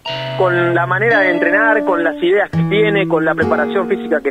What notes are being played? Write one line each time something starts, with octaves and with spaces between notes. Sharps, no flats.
C3 B4 E5 A#5
D4 E5
E3
A#3 F#4 G#4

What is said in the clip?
Con la manera de entrenar, con las ideas que tiene, con la preparación física que